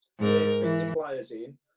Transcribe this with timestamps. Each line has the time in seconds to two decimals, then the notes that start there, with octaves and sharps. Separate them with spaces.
0.19 G#2 A#4
0.62 E3